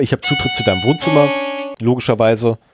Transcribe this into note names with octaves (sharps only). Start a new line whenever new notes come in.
F#5
C#4 D4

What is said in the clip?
Ich habe Zutritt zu deinem Wohnzimmer. Logischerweise.